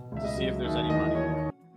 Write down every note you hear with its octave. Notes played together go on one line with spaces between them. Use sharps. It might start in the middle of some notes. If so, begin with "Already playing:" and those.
Already playing: B2
C#2 E5
D#5
F#3
D#2 E5
E3 D#5
D#2 C#5